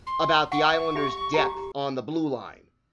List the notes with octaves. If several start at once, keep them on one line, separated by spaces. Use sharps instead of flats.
C6
F#5 C#6
G4 E5 B5
G4 A#5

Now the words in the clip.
about the Islanders' depth on the blue line.